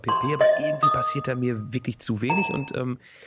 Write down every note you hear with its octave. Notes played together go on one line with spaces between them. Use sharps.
C6
D#5
D#6
A#5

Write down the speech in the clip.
pp. Aber irgendwie passiert da mir wirklich zu wenig und ähm,